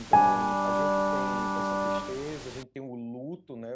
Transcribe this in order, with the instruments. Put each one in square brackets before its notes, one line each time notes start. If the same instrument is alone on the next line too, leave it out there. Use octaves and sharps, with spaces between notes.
[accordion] G3 D4 [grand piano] G#5